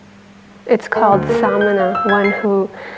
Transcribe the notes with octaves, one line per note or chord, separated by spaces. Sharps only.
A3
D2
A#3
B4
G6
F5
E6
G#6
C7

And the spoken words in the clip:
It's called samana, one who